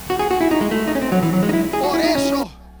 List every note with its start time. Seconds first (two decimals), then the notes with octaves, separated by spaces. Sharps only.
0.10 F#4
0.19 G#4
0.31 F#4
0.41 E4
0.51 D#4
0.61 G#3
0.71 A3
0.88 D#4
0.95 C#4
1.02 C4
1.12 F#3
1.23 E3
1.33 F#3
1.43 G#3
1.49 D#4
1.53 E4
1.73 G#4
1.84 F#4
1.94 E4
2.03 D#4
2.15 C#4